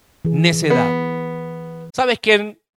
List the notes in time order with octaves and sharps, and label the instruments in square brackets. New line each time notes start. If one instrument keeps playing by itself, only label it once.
[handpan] E3 G#4
[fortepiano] B3